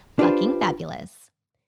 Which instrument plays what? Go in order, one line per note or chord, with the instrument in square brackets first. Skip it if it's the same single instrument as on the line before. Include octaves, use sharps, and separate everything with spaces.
[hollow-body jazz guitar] D4 F4 G4 B4 C5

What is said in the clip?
fucking fabulous.